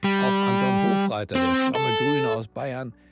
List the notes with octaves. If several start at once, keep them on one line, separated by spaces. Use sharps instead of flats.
G3
C4
A4